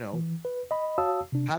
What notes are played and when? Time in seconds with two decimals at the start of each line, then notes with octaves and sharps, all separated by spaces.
0.13 E3
0.45 B4
0.71 D#5 B5
0.98 F#4 C#5 F5 A5 D#6 E6
1.32 C3 D4